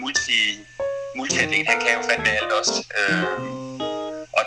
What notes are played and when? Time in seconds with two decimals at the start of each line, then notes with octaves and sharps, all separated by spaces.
0.16 A6
0.80 C#5
1.29 F#2 C3 F3
1.43 D#3
1.68 B3 A4 A#4 F5 F#5
2.17 D#2 A3 A4 G#6
2.40 F4 D5 D#5
2.67 G3 A3 A#3 C4 A#4
3.08 F3 D#4
3.22 F#4 G#4 C5
3.37 C3
3.80 D#4 G#4 A#4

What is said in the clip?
multi, multiatlet, han kan jo fandme alt også. Øh, og